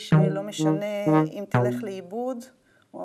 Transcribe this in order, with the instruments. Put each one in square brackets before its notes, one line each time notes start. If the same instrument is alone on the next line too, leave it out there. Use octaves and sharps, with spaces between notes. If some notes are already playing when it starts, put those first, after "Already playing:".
[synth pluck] D#3 [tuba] F#3
[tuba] D#3
D#3
[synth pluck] B2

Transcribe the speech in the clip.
שלא משנה אם תלך לאיבוד, הוא